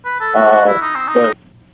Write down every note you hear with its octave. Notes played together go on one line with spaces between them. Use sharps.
B4
A4
F#4
F#4
E4
D#4
C4
D#4